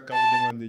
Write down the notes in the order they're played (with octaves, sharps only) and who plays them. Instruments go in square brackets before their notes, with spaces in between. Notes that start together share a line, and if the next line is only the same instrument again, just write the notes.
[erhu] A5